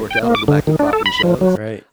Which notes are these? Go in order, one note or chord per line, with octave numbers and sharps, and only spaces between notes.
G5
A#3
D6
D3
D#3
D4
A4
B5
F3
F#3